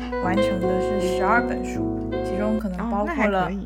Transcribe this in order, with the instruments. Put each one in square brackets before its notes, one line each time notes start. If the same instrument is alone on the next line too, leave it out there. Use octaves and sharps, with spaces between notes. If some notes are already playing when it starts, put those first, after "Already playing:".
Already playing: [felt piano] B3
[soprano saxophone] B4
[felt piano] A2
[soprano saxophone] C5
[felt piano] F#4 [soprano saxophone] C5
[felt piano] F#3
B3
A2
[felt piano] F#4 [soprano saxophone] C5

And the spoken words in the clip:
完成的是十二本书，其中可能包括了